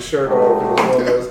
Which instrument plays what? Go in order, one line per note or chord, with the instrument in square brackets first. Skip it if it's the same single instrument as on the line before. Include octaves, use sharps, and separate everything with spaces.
[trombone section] G#3 A3 C#4 D#4 F#4 G4